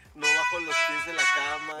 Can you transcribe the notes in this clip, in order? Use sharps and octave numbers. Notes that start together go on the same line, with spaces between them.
B4
E4
F#4